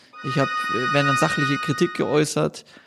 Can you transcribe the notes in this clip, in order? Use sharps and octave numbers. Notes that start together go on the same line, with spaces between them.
D#6 F#6 A#6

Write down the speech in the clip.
ich habe, wenn dann sachliche Kritik geäußert